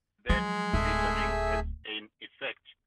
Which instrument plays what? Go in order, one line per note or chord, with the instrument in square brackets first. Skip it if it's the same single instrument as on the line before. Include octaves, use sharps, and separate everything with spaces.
[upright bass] F3 F#3 [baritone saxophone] G#3
[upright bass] D1 [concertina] A3 G#4 E5